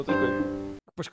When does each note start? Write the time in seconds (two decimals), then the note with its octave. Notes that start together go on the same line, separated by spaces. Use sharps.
0.09 G2 C5
0.39 G2